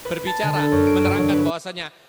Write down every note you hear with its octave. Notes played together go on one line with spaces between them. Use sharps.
B4
A5
D3
A4
F#2
D7
G2
F#3
B4